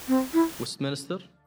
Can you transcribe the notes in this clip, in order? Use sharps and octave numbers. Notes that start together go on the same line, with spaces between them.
C4
E4